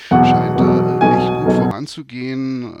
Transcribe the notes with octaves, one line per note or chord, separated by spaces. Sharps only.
E2 B2 F#3 F#5
E2 B2 F#3
B1 B2 F#3 G#5
B1 B2 F#3